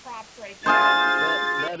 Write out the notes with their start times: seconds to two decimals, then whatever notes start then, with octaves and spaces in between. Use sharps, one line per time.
0.66 F4 G#4 C5 A6